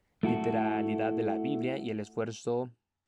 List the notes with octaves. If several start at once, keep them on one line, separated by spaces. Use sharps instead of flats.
A3 E4 F#4 A4